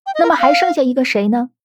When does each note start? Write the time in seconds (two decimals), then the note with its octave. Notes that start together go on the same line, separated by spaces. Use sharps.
0.06 G5
0.15 D#5
0.23 A#4
0.31 B5
0.39 F5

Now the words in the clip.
那么还剩下一个谁呢？